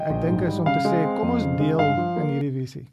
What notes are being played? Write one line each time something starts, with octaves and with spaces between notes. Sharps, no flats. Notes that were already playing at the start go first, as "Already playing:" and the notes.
Already playing: D#5 G5
A#1
G#2
G3
C#3 F5
G#3
C4
F2
C#3
G#3
G2 F5
F3
A#3